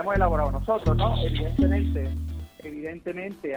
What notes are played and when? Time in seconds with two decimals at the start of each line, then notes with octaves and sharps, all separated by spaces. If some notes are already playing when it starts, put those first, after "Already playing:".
0.15 F#1
0.86 D#1 A#2
1.59 D#2 C#4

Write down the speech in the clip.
hemos elaborado nosotros, ¿no? Evidentemente, evidentemente